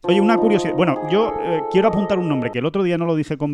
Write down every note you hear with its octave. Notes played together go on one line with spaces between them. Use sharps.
F3
D#4
G#4
A4
D#5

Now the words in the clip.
Oye, una curiosidad. Bueno, yo eh, quiero apuntar un nombre que el otro día no lo dije con